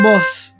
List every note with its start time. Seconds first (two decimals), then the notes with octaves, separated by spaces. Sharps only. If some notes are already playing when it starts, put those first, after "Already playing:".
Already playing: C5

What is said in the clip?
boss